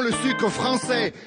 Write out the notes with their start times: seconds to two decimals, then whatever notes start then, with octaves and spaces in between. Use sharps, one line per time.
0.12 D#3 A3 D4 D5
0.30 C5
0.48 D3 A3 C4
0.83 D#3 G3 C4 D#4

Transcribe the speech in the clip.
le sucre français